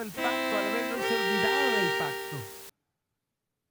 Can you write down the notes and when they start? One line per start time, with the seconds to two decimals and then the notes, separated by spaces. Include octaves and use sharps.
0.16 C4 E4
0.98 G4 A#4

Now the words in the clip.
el pacto, al haberse olvidado del pacto.